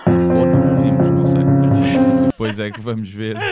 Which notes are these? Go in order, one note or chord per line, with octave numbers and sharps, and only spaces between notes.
F2
C4
C#3
C#3
F2
C#3
C#3
C#3
C4